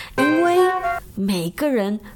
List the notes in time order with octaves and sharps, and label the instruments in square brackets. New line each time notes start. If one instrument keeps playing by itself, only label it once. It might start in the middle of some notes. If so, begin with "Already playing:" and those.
[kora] C5 G5
[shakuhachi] F#4
F5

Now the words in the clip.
因为每个人